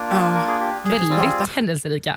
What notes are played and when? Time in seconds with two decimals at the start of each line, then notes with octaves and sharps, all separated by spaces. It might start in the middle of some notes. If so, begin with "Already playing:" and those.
Already playing: A#3 D4 F4
0.10 G4
0.35 A#4
0.47 G#4
0.60 G4
0.85 G#4
1.10 G3 C4 F4